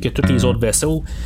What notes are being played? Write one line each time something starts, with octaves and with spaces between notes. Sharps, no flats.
F#2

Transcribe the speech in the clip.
que tous les autres vaisseaux.